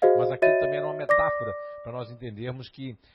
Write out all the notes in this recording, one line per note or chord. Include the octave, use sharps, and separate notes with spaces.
F#4 G#4 C5 D#5 F5
F#4 C#5 D#5 E5 A6 D#7
D5 D6 A#6